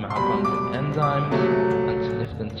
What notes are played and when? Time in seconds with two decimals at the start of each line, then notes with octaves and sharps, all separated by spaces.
0.10 C6
0.16 B2 G3 B5
0.45 D6
1.02 D6
1.30 C3 F#3 A3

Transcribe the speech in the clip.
mitochondrial enzymes and significant